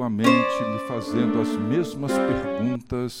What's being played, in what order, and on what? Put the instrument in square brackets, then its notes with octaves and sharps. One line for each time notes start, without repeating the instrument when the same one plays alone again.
[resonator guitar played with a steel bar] C#4 C5 [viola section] D5
[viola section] A3 A#3 D4
G3 C4 F4
C#4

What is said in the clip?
à mente me fazendo as mesmas perguntas